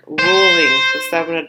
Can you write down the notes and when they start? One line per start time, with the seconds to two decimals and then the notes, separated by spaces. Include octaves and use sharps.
0.19 C5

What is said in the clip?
ruling the seven of